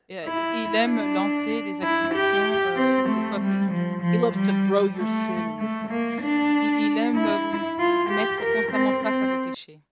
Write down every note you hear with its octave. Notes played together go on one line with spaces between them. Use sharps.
E4
D4
E4
G4
C4
A3
G3
F3
F3
G3
A3
A3
A#3
D4
E4
F4
G4
A#4
C4
C4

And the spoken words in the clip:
Et, euh, il- aime lancer des accusations euh, au, au peuple du Dieu. He loves to throw your sin in your face. Il, il- il aime vous, vous mettre constamment face à vos péchés.